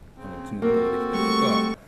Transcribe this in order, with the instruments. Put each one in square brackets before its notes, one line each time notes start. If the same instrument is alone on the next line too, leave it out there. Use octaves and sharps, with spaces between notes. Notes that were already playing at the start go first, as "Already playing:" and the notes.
[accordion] C#3 C4
[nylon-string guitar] A#3 [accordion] C4 F#4 A4
[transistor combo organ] G3 A3 [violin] C#6